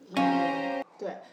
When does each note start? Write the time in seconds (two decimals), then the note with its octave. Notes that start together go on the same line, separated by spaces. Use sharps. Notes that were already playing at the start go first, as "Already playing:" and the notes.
0.17 C#4 G4 C5 F5 A#5